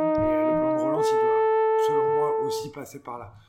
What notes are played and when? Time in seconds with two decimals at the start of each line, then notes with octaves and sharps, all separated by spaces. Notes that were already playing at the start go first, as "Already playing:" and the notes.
Already playing: D#4
0.97 A4